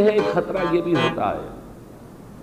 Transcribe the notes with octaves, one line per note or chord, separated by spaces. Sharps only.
G2
D3
C3 E3